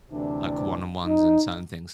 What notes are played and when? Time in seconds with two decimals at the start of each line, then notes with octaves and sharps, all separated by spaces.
0.10 D2 C3 E3 D4
1.05 D#4